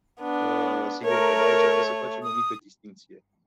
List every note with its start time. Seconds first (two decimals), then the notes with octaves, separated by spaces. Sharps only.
0.20 B3 D4
1.04 A3 A#4 C#5
2.22 D#6